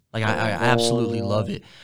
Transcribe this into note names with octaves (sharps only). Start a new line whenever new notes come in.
F3 A#3
A#2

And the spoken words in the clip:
Like I, I absolutely love it